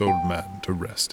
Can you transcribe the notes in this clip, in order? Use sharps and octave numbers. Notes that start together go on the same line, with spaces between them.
G5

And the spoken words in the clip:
old man to rest